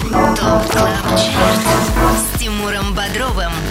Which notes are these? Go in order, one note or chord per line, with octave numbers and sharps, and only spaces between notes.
B1 A2 F#3 D4
B1 A2 A3
B1 A2 A3
B1 A2 F#3 A3
B1 A2 F#3 A3
B1 B2 A3 E4
B1 B2 A3 E4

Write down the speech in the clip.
ТОП КЛАБ ЧАРТ с Тимуром Бодровым.